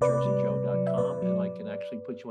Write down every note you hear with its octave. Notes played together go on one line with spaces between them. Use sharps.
C3 B4 D5
G3
C3
F#3
E5
B2 B4 D5
F#3